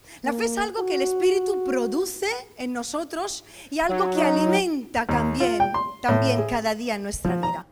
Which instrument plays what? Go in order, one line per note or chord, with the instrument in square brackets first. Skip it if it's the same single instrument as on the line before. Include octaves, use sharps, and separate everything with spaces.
[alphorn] A#3
F#4
[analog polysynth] F#3
[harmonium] D#4
[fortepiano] D#2
F4
G5
C6
A2
G#4
F3
A#5